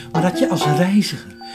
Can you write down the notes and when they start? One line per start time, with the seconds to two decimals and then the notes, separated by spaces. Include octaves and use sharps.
0.15 B3 G#4
0.34 E4
0.61 C4 D4 F#4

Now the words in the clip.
Maar dat je als reiziger